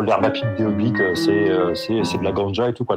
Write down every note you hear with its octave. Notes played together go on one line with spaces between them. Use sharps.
C#4
D5
G#2
A#6
E3
C5
F2